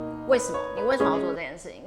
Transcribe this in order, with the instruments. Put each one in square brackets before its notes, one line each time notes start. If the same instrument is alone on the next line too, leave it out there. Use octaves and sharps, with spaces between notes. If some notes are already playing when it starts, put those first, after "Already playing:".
Already playing: [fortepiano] B2 A#3 [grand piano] D#4
[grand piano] B4
C#5
B4
[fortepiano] G#3 C#4 G#4 [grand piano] C#5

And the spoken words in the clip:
为什么？你为什么要做这件事情？